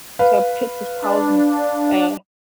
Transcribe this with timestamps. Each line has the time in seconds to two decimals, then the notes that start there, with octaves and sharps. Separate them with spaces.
0.19 B4 F5
1.02 D4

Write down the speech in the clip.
ich glaube, 40.000 äh,